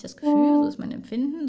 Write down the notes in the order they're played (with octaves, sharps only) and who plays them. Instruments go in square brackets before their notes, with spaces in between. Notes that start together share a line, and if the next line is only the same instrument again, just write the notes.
[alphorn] D4